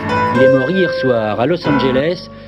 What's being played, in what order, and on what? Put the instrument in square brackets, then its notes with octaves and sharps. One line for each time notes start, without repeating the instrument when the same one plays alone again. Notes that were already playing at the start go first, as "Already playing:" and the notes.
Already playing: [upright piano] A1 G2 E3 A3
B4
C5
C2 B2 A3 B4